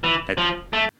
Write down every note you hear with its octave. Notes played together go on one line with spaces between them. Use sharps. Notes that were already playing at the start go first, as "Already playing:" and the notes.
E3
F3
A3